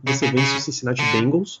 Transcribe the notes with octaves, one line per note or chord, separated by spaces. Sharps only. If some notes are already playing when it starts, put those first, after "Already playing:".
C#3
C#3
C#3
D3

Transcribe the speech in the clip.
você vence o Cincinnati Bengals